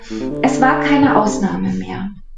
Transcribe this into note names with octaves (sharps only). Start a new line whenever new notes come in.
A2
C3
D3
D3
C3